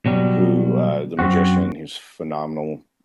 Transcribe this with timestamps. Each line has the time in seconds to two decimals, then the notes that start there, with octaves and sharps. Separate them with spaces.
0.06 B2 F#3 G3
1.19 F#2 C4 F#4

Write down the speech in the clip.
who uh, the magician, who's phenomenal,